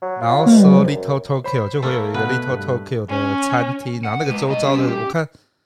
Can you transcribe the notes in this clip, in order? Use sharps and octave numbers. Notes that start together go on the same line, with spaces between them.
F#3
F4
F#3
B2
D2
F#2
C5 C#5 B5
A3 A#3
B2 B4 F#5 F#6
G2
C#4
F#5
G#3 B4
B2 D#5
G3 C#4
G4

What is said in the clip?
然后搜 Little Tokyo，就会有一个 Little Tokyo 的餐厅，然后那个周遭的我看